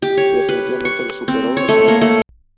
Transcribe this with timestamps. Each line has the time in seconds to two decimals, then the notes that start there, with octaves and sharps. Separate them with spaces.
0.02 G4
0.17 C#5
0.49 B4
0.85 C#6
1.28 C4
1.57 C#5
1.68 A3
1.88 A#3
2.01 A3